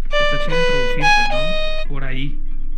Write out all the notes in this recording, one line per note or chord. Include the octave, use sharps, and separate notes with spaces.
D5
B4
G#5
D#5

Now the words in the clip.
está chido introducirte, ¿no? Por ahí.